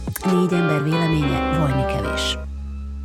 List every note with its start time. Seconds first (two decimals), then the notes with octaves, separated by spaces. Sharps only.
0.22 C#3 G4 A4
0.51 A#3 C#4 D4 F4 G4
0.91 D3 A3 G4 B4
1.21 G2 D#3 F#3 C4
1.69 G3 G4
2.03 G2 C3 C4 A#4 B4 D#5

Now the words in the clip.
négy ember véleménye valami kevés.